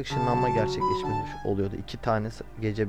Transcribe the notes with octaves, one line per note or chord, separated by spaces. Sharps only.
C#3 A5
F#3
F#3
F#3 B5
D3 A5
G#5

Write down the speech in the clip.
ışınlanma gerçekleşmiş oluyordu. İki tane gece